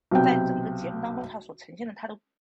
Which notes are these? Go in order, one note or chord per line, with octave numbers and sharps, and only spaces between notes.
B1 C3 G5